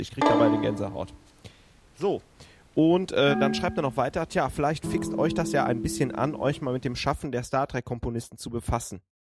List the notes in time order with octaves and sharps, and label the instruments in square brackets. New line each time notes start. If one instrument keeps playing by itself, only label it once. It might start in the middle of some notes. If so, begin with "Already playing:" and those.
[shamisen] D4 E4
[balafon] A3 F#4
[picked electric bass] E3 G#3